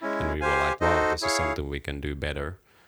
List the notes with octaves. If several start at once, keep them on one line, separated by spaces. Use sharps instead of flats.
G#3 C#4 E4
G4 C5 F5 G#5
D#4 F#4 A4 C5 D#5
E4 G#4 C#5 F5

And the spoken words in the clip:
And we were like, wow, this is something we can do better